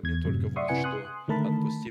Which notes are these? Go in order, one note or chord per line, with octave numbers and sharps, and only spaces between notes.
E2 G#6
F#2 A2 C3
D5 E5 F#5 C6 C#6 D#6
C3 E4 B4 F#5 G#5 C#7
G#5 C6 D#6 F#6
D3 D#3 A3 A#4 A5 B5